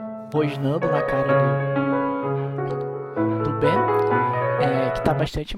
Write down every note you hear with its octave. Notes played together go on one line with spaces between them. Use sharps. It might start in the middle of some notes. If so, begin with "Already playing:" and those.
Already playing: A3 E5
C#3 D#5
B3 C#5
D#5
C#5
C#3 C#5
C#5
C#4
B4
C#3 G#4
G#4
F#4
B3 G#4
A4
A2 B4
A4
B3 B4
F#4
G#4
B2 B4
D#5
C#5
B3 F#5
E5
C#3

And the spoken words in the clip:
rosnando na cara do do Ben, é, que está bastante